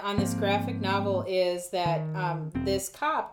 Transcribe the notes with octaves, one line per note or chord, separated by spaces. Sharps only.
G#2 F3 A#3 C4
D#3
E1 C4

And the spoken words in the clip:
on this graphic novel is that um, this cop